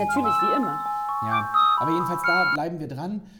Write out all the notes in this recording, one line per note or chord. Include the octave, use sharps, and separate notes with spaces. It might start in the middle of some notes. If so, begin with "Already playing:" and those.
Already playing: G#5
F6
C6
E6
A6
E6
G#5
C#6
D6 G6
D#6 E6
B5
D#6
F6 C#7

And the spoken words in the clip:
Natürlich, wie immer. Ja, aber jedenfalls da bleiben wir dran